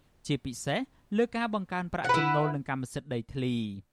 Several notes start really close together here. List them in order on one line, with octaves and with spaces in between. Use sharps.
F#5 B4 E4